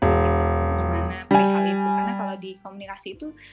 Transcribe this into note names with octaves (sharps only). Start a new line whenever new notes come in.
E1
G3 G#5